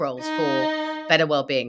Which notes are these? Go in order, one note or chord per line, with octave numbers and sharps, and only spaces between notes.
D#4